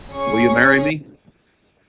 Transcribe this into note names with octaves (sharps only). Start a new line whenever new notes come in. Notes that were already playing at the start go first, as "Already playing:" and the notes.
C#4 G#4 C#6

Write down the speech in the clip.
will you marry me?